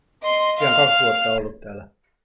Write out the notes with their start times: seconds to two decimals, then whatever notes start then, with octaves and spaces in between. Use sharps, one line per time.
0.22 D#5 C6
0.57 F5 F6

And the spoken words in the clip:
pian kaksi vuotta ollut täällä